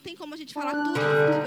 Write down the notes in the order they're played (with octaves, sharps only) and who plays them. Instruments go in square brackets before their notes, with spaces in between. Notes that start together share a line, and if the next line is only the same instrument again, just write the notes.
[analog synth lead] D4
F#6
[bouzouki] D3 G3 G#4
[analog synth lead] D#4